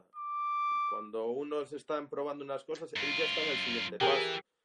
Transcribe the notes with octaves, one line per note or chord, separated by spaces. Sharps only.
D6
F#2 F4
E3 G4 G#4 A#4